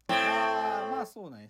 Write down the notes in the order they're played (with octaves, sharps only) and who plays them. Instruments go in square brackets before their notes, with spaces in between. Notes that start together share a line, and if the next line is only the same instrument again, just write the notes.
[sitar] A2 C4